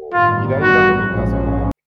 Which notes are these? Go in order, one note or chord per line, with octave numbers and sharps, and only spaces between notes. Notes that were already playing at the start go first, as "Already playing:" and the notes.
A1 G2 D#3 G3 B3 F4
F#4
A#1 G#2 F3 G#3 C#4